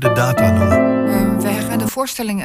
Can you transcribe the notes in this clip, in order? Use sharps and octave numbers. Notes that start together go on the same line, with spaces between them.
F3 D5
A2 E5
D5
C4 E5
A2
F3
A2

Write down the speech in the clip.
de data noemen? Um, wij gaan de voorstelling